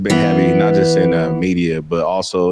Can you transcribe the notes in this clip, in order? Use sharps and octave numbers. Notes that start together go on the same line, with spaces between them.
E3 B3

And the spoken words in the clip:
been heavy, not just in uh, media, but also